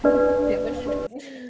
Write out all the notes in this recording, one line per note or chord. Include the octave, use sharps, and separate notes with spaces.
D4 G4 B4 D5
D4 G4 B4 D5